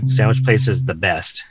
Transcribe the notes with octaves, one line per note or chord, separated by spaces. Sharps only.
C3